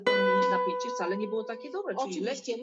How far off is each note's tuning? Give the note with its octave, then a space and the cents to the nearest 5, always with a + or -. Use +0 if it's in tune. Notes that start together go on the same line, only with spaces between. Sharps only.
B4 +15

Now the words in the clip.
to nie, napięcie wcale nie było takie dobre. Czyli lekki